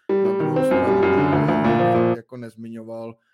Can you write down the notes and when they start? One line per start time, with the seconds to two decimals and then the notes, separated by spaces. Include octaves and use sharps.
0.09 G3
0.25 G3
0.40 D#3
0.56 C4
0.71 F#2
0.87 G3
1.03 F#2
1.18 D3
1.33 D2
1.49 D2
1.64 A#2
1.80 F3
1.94 A#2